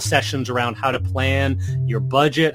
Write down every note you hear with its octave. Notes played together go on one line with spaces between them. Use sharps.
G#2
F#2
C3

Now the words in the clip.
sessions around how to plan your budget,